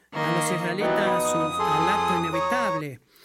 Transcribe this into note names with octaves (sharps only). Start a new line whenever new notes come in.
D#3 A#3 D#5
E3 F#3 G3 B3 D#4
F2 D#6
G#4 A4 C6
C#5 A#5